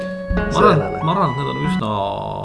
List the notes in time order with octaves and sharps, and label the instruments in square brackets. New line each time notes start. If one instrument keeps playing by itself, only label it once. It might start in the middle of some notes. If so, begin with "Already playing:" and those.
Already playing: [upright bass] F#3 [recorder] C#5
[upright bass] F#3
G#3
[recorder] F#5
C#6
B5
G#5
B5
[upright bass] F#3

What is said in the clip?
ma arvan, ma arvan, et need on üsna,